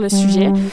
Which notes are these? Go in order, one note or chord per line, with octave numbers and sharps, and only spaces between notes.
G3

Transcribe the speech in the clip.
le sujet.